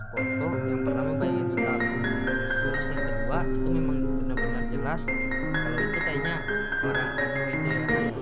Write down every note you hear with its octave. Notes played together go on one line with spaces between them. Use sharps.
C4 C7
C3
C#4
F3
A#3 C7
A#6
C3
G#6
C4 G6
G6
C#3
A#6
C#4 A#6
C3
C4
C#3
A#3 A#6
C#3
C4 C7
A#6
D#3
G#6
G#3 A#6
C7
A#6
C#3
G#6
G#3 G6
G6
C#3
G#6
C#4 A#6
C7
D#3 C7
A#6
A#3 A#6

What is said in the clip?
foto yang pertama bayangan hitam. Hmm. Terus yang kedua itu memang benar-benar jelas kalau itu kayaknya orang anu itu ya Sama, hantu